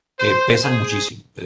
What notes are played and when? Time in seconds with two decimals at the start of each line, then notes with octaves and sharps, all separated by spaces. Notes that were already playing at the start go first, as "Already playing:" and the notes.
0.20 C5
0.63 G#4